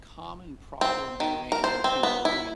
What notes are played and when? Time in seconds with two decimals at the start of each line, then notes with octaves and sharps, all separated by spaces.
0.81 C4
1.20 D#3
1.52 A#4
1.64 C5
1.84 C4
2.03 B3
2.25 E4